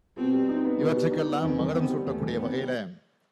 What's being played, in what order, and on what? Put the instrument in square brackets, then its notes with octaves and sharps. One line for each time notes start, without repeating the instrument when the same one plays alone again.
[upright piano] B2 [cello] C4
[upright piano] G3
D#4
B3
B2
G3
D#4
B3
[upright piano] E2 [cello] C4
[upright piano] D#3
[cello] B3 [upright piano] C4
[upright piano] G3
[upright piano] E2 [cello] A3
[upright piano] D#3
[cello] B3 [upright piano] C4
[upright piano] G3